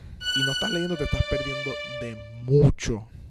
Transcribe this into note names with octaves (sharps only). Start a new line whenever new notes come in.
F#6
D5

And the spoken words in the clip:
y no estás leyendo, te estás perdiendo de mucho,